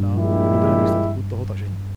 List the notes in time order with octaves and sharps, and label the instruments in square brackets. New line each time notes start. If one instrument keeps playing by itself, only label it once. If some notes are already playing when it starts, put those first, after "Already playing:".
Already playing: [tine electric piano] G2
[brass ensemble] A#1 A#2 G#3 E4 G4